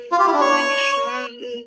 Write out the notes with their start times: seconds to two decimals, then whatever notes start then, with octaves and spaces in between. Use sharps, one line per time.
0.12 F4
0.19 G4
0.26 E4
0.34 D4
0.41 C#5